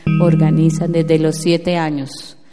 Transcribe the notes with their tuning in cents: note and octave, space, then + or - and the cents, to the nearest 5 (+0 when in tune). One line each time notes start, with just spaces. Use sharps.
D#3 +30 G3 +0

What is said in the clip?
organizan desde los siete años